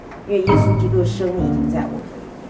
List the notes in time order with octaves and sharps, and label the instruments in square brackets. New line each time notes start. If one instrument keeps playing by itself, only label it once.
[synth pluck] G#1 D#4 C#7 [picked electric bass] A2 G3
[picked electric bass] D2 D3 A#3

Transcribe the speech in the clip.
因为耶稣基督的生命已经在我们，